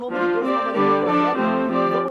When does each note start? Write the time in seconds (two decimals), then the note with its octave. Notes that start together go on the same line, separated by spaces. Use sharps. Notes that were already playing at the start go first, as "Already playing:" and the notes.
0.12 F3 D4 F4
0.42 C4 G4 D5
0.74 D3 G3 D4 G4 D5
1.05 F3 D4 A4 D5
1.37 F3 A3 C4 G4 C5
1.68 F3 C4 G4 D5